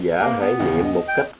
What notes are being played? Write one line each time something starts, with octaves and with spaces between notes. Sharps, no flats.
A#3 A#4 B4 F5
B3
D1 D#2 C#3
D#5
G5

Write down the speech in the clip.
giả hãy niệm một cách